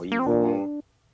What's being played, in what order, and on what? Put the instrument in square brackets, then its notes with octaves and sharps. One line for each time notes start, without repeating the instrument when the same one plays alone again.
[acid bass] A#3
C4
[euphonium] A#2 [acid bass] D4